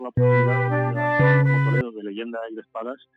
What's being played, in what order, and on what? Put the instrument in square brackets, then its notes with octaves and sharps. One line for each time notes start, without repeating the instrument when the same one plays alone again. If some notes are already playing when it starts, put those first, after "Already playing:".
[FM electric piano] B2 [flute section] B4
[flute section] G4
D4
D4
[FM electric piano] C#3 [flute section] B4
[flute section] B4